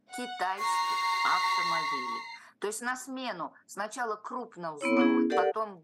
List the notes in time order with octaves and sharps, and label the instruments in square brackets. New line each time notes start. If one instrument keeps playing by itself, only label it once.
[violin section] F#5
[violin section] A#5 C7 [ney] C#6
[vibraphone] B3 C4 E4 C#5
B3 C#4 E4 G#4
G4 A4 A#4 D5 F#5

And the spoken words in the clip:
китайских автомобилей. То есть на смену сначала крупноузловой, потом